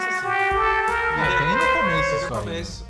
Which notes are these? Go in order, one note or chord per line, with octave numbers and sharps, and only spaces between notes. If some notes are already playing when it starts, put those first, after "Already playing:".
Already playing: F#4
G4
A4
A#4
B4
C5
C#5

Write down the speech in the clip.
começa assim. É, ele bem no começo bem no começo.